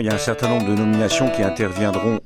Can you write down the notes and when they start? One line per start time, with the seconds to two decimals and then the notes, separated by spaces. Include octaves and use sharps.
0.11 D3
0.27 D3
0.43 A3
0.60 B3
0.77 E3
0.93 D4
1.10 E3
1.27 B3
1.43 B3
1.60 C#4
1.76 E4
1.93 C#4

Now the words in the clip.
il y a un certain nombre de nominations qui interviendront